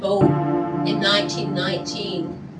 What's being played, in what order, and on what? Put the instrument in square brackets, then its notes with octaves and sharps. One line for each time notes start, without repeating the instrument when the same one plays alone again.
[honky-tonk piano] D3 E3 F3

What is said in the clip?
boat in 1919